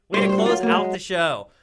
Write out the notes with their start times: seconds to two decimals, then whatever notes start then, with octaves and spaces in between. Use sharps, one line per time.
0.13 G3 C5
0.21 C#5
0.29 C5
0.38 F#4
0.46 F#3 F4
0.63 A#3
0.72 G#3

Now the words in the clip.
Way to close out the show.